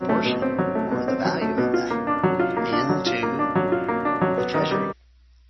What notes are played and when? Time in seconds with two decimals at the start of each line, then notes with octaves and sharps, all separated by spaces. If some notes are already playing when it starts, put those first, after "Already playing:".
Already playing: F#3 C4
0.09 A3
0.25 B2
0.42 C4
0.58 F#3
0.75 A3
0.92 B2
1.08 C4
1.25 F#3
1.41 A3
1.58 B2
1.74 F4
1.90 A#3
2.07 D4
2.23 F#3
2.39 F4
2.57 A#3
2.73 D4
2.89 F#3
3.06 F4
3.23 A#3
3.39 D4
3.55 F#3
3.72 F4
3.88 A#3
4.05 D4
4.21 F#3
4.38 B3
4.54 D#3
4.71 G3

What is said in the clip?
portion, or the value of that, into the treasury,